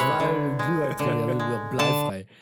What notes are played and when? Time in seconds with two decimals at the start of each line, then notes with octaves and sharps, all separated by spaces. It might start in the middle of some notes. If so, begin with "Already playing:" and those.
Already playing: G#3 E4 B4 C#5
0.20 D3
0.59 G#3
0.99 D3
1.39 G#3
1.79 D3 A5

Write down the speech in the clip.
Ich war mit Glühwein trinken, bleifrei.